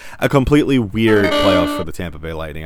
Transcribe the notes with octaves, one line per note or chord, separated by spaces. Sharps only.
A3
G#3
D#4
D4